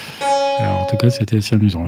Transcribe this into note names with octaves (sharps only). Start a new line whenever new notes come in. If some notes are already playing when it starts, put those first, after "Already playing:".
C#4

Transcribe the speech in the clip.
alors, en tout cas c'était assez amusant.